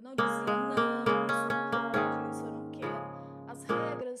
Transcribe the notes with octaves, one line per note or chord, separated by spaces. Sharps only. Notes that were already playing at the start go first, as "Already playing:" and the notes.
C#3 G#3 A#3
G#3
A#3
C#3 G#3 A#3
C#4
C#4
A#3
G#2 D#3 G#3 C#4
C#3 F3 G#3
A#2 F3 G#3 A#3